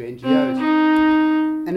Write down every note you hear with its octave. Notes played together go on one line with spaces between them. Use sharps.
C4
D#4